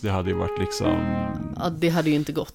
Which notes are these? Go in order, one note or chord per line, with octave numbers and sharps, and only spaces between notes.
G#4
C4 D#4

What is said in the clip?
Det hade ju varit liksom... Ja, det hade ju inte gått.